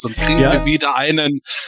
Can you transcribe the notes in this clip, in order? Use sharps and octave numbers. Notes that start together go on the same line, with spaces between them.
D#1 E3 D#4